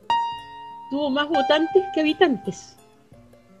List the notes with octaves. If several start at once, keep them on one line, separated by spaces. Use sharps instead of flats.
A#5
G5